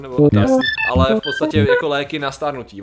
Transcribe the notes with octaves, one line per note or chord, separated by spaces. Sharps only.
D3
G#2
C4
A6
A5
F2
A3
G6
D#4
G#2
B4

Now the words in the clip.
nebo a tak, Jasný. ale v podstatě jako léky na stárnutí.